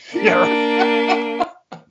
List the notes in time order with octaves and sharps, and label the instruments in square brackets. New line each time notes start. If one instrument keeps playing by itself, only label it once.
[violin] A#3 D4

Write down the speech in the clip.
yeah.